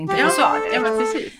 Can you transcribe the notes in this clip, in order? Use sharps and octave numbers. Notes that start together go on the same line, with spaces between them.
G4
C5
D4
A4
A4
A3
A4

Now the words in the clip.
inte ja. får svar direkt. Ja, men precis.